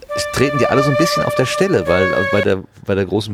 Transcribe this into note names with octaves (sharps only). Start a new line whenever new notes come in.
D5
C#5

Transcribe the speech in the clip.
treten die alle so ein bisschen auf der Stelle, weil bei der, bei der großen